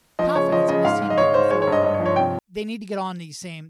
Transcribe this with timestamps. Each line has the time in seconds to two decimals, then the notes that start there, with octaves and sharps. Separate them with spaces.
0.19 F3 D#5
0.35 C#3 C#5
0.52 F3 D#5
0.68 C#3 D#5
0.85 G#2 F5
1.02 G#2
1.10 D#5
1.18 G#2 C#5
1.34 G#2 C5
1.51 G#3 C#5
1.62 C#5
1.67 G2
1.72 D#5
1.83 G2 D#5
1.94 C#5
2.00 F3
2.06 C#5
2.16 C3 G5